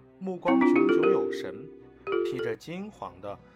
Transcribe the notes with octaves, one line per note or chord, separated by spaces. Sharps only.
C4 E4
D4 F4
E4 G4
F4 A4
G4 A#4
G4
F4 A4
A4